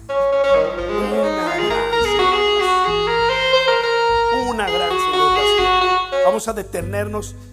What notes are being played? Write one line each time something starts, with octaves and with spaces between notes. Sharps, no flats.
C#4
C#4
C#4
D#3
F3
F3
G#3
C4
C#4
D#4
F4
G#4
A#4
A#4
G#4
F#4
G#4
F#4
G#4
A#4
C5
C5
A#4
A#4
G#4
F#4
F#4
G#4
F#4
F#4
C#4